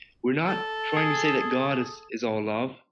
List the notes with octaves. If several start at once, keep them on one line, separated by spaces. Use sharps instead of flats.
A4
G#4